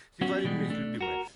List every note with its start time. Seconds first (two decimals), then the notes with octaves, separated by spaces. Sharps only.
0.21 F#3 B3 C#4 F#4
0.44 B2 E3 G3 G#3
0.70 A3 D4
1.01 F#4 A#4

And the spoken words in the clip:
Стихотворение у меня есть любимое.